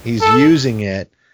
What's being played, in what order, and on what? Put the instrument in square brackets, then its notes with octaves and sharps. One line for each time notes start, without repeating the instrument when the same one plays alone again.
[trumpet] A4